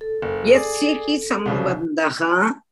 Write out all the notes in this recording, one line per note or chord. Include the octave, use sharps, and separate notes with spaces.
A4
F#1
G#4 D5
C2 C#3 F3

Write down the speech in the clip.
யஸ்யி சம்பந்தா